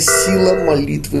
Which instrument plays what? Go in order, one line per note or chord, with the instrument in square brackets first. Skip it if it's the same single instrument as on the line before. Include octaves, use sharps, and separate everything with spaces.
[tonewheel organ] G4 A#4 B4 E5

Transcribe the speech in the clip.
сила молитвы